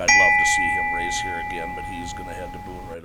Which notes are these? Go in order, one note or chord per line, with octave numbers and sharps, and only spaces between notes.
G#5 B6 D7